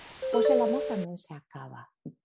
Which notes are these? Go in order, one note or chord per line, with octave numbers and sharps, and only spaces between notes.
C5
A4
D5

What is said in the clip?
Pues el amor también se acaba.